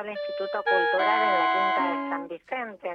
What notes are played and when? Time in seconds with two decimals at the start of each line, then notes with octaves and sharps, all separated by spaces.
0.15 D5
0.66 A#4 G#5
0.99 E4 F#5 C6
1.79 C#4